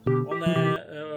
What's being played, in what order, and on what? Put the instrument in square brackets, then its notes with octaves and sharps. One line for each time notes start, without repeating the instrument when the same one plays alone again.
[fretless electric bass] B2 D3 [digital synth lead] G4
[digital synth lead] G4
[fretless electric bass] F3
[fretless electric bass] C3 E3 [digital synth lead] G4